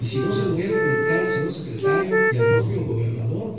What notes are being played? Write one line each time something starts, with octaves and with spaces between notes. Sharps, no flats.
G4
A4
G4
A4
A#4